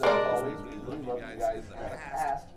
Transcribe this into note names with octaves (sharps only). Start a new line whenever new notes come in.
G#3 D4 A#4 D5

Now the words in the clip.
As always, we really love you guys in the past.